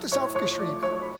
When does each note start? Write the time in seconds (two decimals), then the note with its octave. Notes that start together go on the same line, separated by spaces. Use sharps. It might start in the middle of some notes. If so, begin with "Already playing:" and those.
Already playing: B1
0.12 A2 C#5 C#6
0.35 F3 C#5 C#6
0.59 A3 D5 D6
0.83 B1 C#5 C#6
1.02 B5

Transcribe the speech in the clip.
das aufgeschrieben.